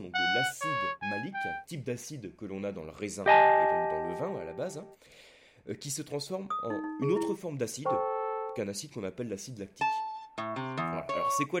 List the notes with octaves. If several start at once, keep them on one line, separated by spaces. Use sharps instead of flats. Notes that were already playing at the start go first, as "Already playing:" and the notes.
F#5
C#5
G#5
G5
G4 D#5 G#5 A5
D#6
D#4
D#4
G#4
E4
A4 C5 G5 C#6
A5
A2
C3
E2
C#5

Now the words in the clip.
donc de l'acide malique, un type d'acide que l'on a dans le raisin et donc dans le vin à la base, qui se transforme en une autre forme d'acide qu'un acide qu'on appelle l'acide lactique. Voilà. Alors c'est quoi